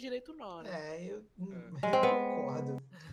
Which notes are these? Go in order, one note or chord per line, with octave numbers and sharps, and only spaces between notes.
G#3
C4
B3